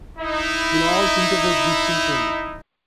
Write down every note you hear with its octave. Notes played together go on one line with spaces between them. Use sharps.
D#4 E4